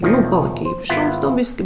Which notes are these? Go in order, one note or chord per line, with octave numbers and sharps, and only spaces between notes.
B1 E2 D#3 F3
C5
G#1 B3 E4 F4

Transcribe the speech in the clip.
nu, palika īpašums dabiski,